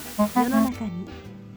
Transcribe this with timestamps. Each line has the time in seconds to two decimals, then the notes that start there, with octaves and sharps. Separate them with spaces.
0.19 G#3
0.36 B3
0.53 A3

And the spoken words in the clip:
世の中に